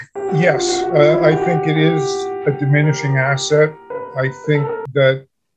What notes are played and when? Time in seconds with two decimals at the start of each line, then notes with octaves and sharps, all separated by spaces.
0.15 G4
0.28 F#4
0.42 F#4
0.55 F4
0.69 F#4
0.82 F#4
0.95 F4
1.09 E4
1.23 F#4
1.31 G4
1.41 F#4
1.76 G4
2.83 A#4
3.90 B4
4.44 A#4
4.55 A4
4.66 A#4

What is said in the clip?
yes, uh, I think it is a diminishing asset. I think that